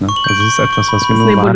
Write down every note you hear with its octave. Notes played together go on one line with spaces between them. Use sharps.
C#6
F#7
G6 D7
C#6
C#6
C#6
B5
B5
B5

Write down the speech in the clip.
Ne? Das ist etwas, was wir nur nebulös.